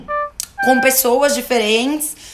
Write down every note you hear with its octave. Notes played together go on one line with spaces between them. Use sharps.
D5
G5